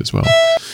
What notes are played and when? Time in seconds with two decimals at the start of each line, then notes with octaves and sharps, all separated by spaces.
0.24 E5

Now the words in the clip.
as well.